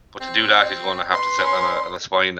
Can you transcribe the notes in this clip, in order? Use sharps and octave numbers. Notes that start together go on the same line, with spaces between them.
C4
B4 C6
C#4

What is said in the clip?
But to do that, he's going to have to settle on a, on a spine